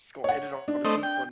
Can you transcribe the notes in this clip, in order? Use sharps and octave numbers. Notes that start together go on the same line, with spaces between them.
C#5 F#5
D4
A3 C4 D#5
G5